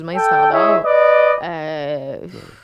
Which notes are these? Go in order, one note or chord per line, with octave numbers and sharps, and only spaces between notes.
A4 G5
E4 G#4 C#5 D#5 E5
B4 D5 D#5